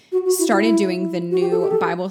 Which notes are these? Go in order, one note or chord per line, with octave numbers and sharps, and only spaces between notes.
F#4
F#4
E4
E4
F#4
G4
A4
G4
A4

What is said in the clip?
started doing the new Bible